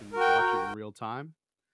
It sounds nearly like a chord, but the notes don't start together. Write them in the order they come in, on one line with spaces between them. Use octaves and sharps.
A#4 F#4 G5